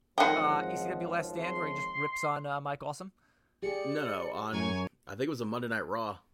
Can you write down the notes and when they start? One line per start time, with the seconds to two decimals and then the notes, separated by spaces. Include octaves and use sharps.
0.18 G#1 C#2 D#3 F3 D#5 F#5 G5
1.43 C6
3.63 G4 G#4 D5 C#7
4.52 F#2 G#5 A#5 C#6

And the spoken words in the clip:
uh, ECW Last Stand where he just rips on uh, Mike Awesome. No, no, on I think it was a Monday Night Raw